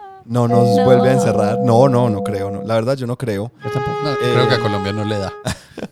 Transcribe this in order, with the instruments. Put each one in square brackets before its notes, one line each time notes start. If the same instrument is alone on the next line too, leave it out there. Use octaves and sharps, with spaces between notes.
[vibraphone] G3 G#3 B4 F5
[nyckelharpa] G#4 G#5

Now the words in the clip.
no nos No. vuelve a encerrar. No, no, no creo. No. La verdad yo no creo. Yo tampoco. No, Eh, creo que a Colombia no le da.